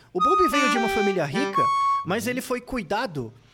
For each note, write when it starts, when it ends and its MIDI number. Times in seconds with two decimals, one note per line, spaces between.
0.21 0.45 87
0.53 0.72 62
0.75 1.11 67
1.33 1.48 55
1.55 1.98 85